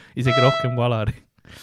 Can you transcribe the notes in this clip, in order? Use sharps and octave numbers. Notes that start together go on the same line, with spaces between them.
E5